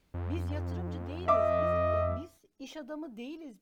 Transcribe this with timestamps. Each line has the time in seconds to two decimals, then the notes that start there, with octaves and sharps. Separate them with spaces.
0.14 F2
1.28 D#5 E5 D6